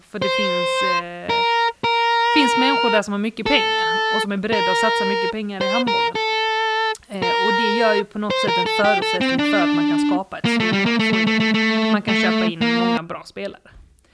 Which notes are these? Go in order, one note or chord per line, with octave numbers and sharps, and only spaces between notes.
C5
A#4
A#4
A4
A#4
C5
A#4
A4
A#4
C5
A#4
A4
G4
A4
C4
D4
A#3
A3
G3
A#3
A3
A3
A3
A3
A3
A3
A#3